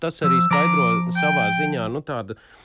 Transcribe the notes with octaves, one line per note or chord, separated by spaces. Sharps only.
F3 E6
F3 A#5 D6
G5